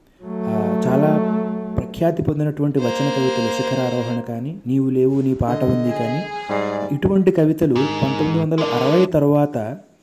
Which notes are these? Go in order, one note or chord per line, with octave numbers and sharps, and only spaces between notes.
F#3 A3
A#3 C5
D3 D#5
G#4
G#2 G3 D5 C7
G#2 D#3
G#3 D4 A#4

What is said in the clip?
చాలా ప్రఖ్యాతి పొందినటువంటి వచన కవితలు శిఖరారోహణ కానీ నీవు లేవు నీ పాట ఉంది కానీ ఇటువంటి కవితలు పంతొమ్మిది వందల అరవై తరువాత